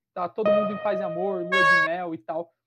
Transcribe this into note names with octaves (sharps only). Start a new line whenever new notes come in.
D#5
C#5